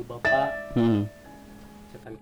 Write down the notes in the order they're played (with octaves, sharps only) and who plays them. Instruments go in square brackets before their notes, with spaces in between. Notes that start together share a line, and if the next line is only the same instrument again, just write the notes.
[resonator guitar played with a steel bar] D5 E5 [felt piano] A6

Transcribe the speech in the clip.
bapak Hmm. Cetan